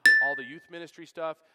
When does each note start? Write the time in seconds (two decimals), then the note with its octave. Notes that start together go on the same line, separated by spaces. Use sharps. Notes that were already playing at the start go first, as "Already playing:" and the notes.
0.06 A6